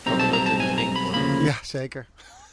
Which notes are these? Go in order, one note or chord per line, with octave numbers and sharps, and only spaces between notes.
B1 B2 G3 C4 D#4 A#5
A5
A#5
A5
G#5
A#5
B5
D2 C#3 F3 A#3 B5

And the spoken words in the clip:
Ook omdat het in een ringvorm is. Ja, zeker.